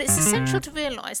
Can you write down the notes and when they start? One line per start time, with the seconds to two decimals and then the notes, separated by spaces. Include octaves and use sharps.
0.08 G2
0.17 D#3
0.26 G#3
0.35 C3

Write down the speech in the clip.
it's essential to realise